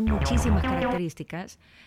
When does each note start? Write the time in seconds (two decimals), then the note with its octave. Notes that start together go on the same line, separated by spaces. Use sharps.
0.07 D2
0.21 C#3
0.33 D2
0.46 E2
0.64 C4
0.82 B3